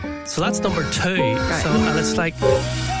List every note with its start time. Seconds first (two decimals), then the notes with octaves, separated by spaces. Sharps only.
0.04 D4
0.43 F3 G#3
1.17 C4 A#4
1.69 A3 D#4 F#4
2.42 G4 G#4 A#4 C5 C#5